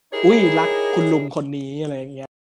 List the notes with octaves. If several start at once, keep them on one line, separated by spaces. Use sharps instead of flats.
D#4 E4 G4 G#4 A#4 C#5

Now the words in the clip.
อุ้ยรักคุณลุงคนนี้อะไรอย่างเงี้ย